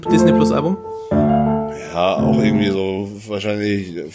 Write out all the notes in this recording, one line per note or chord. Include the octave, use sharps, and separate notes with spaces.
F2 F3 A3 A4
C5
A4
A4
A4
D2 D3 A3 D5
F5
A4
D2 C3 A3